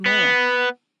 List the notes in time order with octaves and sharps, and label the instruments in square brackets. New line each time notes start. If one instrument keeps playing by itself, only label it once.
[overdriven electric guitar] B3